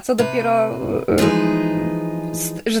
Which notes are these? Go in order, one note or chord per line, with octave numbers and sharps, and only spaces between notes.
C3 B4
E3 F3 G#3 D#4 G#4